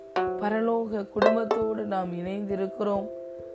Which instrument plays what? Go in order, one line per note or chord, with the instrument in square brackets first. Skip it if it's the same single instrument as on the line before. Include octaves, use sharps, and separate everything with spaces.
[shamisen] F#3
C5 E5
A4